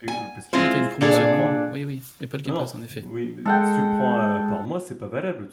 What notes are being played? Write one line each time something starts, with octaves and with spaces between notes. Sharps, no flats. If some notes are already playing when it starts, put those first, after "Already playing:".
G#5
G#3 C4 E4 F4 C5
A#2 D4 G#4 A4
G#3 A4 F#5 G5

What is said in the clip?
et le PlayStation Oui, t'as une promo sur un an. Oui, oui. Mais pas le Game Pass, en effet. Oui, mais si tu le prends euh, par mois, c'est pas valable.